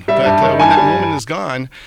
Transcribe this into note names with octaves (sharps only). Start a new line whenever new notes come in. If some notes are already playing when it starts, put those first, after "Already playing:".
G3 E5
G2
D#3
G2 G#5
G3